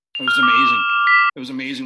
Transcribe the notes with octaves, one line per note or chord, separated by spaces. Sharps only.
F7
F6
D6
E7
E7
E7
B6